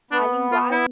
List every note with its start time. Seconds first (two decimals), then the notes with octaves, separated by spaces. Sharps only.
0.11 B3 D4
0.52 F4
0.71 E4